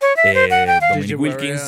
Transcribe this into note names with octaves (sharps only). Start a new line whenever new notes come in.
C#5
E5
C5
F#5
G5
F5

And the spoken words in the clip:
eh, Dominic Wilkins.